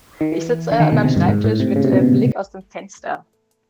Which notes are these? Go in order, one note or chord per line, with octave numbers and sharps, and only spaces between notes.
D#3
E3
D3
D#3
B2
C3
G2
G#2
A2
C3
C#3
C3
B2
C3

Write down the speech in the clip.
Ich sitze äh, an meinem Schreibtisch mit äh, Blick aus dem Fenster.